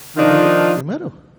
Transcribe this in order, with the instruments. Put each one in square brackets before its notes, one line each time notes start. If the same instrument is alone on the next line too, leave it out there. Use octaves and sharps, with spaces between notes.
[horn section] D#3 F3 D4 D#4 F4